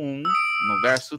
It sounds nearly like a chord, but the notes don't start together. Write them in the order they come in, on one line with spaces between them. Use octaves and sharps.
E6 D#6 D7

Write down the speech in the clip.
1, no verso